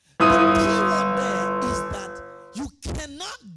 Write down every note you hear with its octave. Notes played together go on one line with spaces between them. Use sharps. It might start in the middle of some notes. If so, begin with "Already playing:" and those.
G1 E4 D#6 D#7